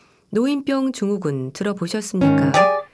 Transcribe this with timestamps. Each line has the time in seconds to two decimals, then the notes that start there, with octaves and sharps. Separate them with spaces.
2.21 G#2 D#3 C#4
2.54 G4 G#4 D5 G#5